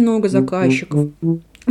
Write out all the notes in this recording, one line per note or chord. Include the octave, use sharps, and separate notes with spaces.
C3
C3
D3
E3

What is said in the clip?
много заказчиков, у